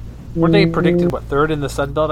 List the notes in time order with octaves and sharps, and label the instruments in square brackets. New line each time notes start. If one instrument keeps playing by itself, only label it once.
[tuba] E3
F3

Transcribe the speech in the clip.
weren't they predicted what third in the Sun Belt?